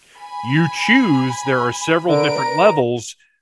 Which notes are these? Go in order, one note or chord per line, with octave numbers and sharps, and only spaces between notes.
G#5 B5
D3 A#4 B4 D7
A#5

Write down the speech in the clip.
you choose there are several different levels